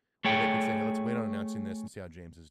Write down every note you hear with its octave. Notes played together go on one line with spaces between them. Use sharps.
A3 G#4 C#5 G5